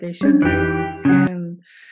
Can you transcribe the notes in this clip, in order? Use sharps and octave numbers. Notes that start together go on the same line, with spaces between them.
G3 C#4 D4
G1 F2 E3 D#4 G4
C#3 F#3 C#4 F#4